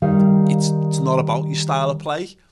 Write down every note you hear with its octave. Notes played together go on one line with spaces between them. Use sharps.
D#3 G3 F5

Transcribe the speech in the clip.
it's it's not about your style of play.